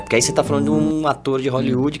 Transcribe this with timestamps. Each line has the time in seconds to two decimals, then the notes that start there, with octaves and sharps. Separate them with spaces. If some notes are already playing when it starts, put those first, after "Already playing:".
Already playing: A5
0.17 E3 G3
0.46 A2
0.73 E3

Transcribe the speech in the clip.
Porque aí você tá falando de um ator de Hollywood, hum.